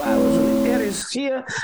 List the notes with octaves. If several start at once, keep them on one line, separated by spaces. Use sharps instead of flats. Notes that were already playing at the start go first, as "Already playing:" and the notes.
A3 C4 E4 C#5